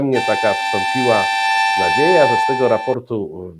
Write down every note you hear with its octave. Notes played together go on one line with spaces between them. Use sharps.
G5 A5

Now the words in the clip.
mnie taka wstąpiła nadzieja, że z tego raportu